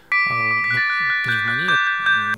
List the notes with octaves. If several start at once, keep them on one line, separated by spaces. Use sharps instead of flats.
D6 B6 D7
D6
D6
B6
F#6
A6
F#6
F#6
F#6 G6
F#6
D6 G6
G6
G6